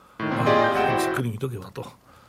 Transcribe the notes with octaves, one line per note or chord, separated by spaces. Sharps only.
A2 D#3
A#2 C4
F4 G4 G#4 D5 D#5 C6
G6 A#6
A1 F#5 G5 E7
E4 F#4 C5